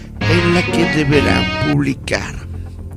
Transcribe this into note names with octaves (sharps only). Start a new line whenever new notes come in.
G#2 G#3
A#3
G#3
B3
F#3 A#3
C#4
F#2 D#4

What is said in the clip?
en la que deberán publicar.